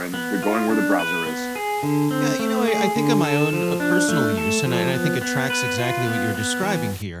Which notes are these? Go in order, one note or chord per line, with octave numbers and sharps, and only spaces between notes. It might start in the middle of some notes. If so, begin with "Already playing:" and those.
B3
F4
D4
B4
B3
G#4
D3
C4
A3
G#4
D3
A4
F3
D4
A3
A4
F3
B3
B3
B4
F4
B3
B3
E3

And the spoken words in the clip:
and they're going where the browser is. Yeah, you know, I, I think of my own uh, personal use, and I, and I think it tracks exactly what you're describing here.